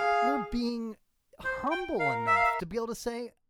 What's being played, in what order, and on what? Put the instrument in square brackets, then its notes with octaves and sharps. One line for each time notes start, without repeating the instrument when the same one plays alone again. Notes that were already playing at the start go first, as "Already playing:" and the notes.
Already playing: [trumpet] G#4 [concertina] F5
[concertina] C5
G5
[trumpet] A#4 [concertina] F5
[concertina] E5
F5
E5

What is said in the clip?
or being humble enough to be able to say,